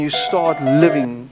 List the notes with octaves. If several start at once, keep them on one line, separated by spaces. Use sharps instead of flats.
B4 F5 F#5
F#5
D4 F5
E5
G4 C#5 D#5 F5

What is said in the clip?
you start living